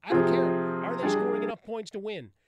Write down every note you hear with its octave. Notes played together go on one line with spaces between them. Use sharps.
C3 F3 C4 F4 G#4
G3 D4 G#4